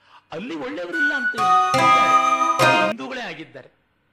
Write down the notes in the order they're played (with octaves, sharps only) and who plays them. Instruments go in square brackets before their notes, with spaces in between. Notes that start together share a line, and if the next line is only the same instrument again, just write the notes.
[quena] F#6
[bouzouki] F#4 [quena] D#6
[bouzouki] C4 E4
D#4 F4 C5